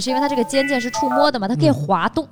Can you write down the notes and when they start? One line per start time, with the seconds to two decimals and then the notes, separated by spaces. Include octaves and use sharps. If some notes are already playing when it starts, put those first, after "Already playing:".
0.09 D5 A5
0.40 C#5
0.54 F#6 B6 C#7 D7 E7 F#7
0.94 E5 A5 D#6
1.11 D#5 F#5 D6 E6 F#6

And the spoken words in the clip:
是因为它这个尖键是触摸的嘛，它可以嗯滑动。